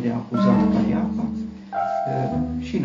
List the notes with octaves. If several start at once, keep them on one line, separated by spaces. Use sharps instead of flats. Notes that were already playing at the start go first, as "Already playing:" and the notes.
G3 C6
D#2 A3 D#4 E4 A5
E5 F5 G5
D#2 B3